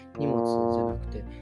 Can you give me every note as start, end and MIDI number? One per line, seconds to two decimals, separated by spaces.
0.18 0.92 46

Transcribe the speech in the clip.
荷物じゃなくて、